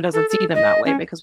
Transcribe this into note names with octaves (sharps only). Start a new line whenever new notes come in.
A4
A4
D#5
C#4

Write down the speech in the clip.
doesn't see them that way because